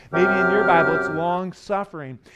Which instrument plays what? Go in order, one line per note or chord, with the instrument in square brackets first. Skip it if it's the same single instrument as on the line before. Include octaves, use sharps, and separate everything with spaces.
[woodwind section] F#2 C3 G4 F6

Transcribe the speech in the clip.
Maybe in your Bible it's long suffering.